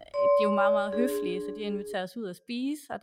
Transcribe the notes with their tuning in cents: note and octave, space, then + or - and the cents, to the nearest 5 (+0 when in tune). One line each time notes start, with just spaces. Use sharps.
D5 -45 C6 +0
D4 +0 G#4 +0